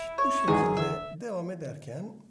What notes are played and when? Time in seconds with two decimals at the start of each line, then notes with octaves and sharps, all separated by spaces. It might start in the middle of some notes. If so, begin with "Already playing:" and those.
Already playing: E4
0.18 C#5
0.48 E2 G#2 G#4
0.62 F#2
0.77 E2 E5